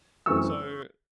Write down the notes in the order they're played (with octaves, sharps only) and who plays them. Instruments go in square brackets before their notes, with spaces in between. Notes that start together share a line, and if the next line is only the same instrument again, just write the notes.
[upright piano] F#2 E3 A3 C4 C#6 E6